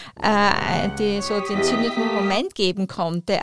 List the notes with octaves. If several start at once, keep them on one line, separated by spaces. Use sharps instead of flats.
C#2
G4 F#5
G4 C#5 D#6 B6
E2 D#5 E5
A3 A#3